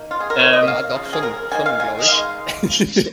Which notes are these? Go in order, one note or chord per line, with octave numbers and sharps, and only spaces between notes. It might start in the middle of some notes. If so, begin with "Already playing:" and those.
Already playing: D#3 A#3
F4
G#4
A#4
D#3 A#3 C#5
D#5
F5
C#3 F3
G#4
A#4
D#3 A#3 G#5
F5
G#5
D#5
D#3 G#3 F5
C#3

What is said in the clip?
Ähm, ja, doch, schon, schon, glaube ich.